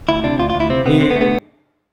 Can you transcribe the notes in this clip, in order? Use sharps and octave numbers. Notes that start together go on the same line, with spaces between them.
D2 E4
C3 D4
D2 F4
F4
D2
E4
C3 C4
C3 B3
D3 C4
B3
A3
B3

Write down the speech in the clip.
E